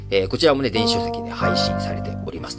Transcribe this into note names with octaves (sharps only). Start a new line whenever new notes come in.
A#3
G1 C5 D5 F5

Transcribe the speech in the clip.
えー、こちらもね、電子書籍で配信されております。